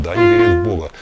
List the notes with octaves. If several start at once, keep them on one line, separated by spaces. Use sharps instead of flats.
F4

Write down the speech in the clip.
Да, они верят в Бога.